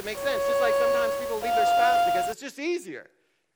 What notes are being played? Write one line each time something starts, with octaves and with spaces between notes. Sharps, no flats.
C#5
F5